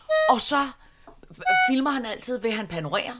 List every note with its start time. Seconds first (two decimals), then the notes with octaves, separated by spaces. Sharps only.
0.09 D#5
1.45 F#5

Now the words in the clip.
og så filmer han altid ved, han panorerer.